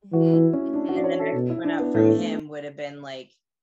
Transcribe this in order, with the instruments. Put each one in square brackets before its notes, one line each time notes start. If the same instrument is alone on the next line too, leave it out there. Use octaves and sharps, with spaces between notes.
[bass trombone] E3 [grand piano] F#4
[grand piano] E4
C#4
D4
F#4
D5
C#5
A4
[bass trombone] B2
[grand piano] E4
D4
B3
[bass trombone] A2 [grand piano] A3